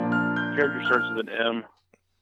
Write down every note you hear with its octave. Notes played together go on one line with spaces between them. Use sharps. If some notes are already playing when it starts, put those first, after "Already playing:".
Already playing: A#2 F3 A#3 D4
F6
G6
F6
F6